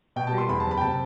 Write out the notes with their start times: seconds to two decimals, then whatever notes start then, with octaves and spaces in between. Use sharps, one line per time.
0.16 B2 G5
0.27 A5
0.32 G3
0.38 C6
0.49 E2 B5
0.60 F#1 A5
0.71 B5
0.77 G5
0.81 C3 A5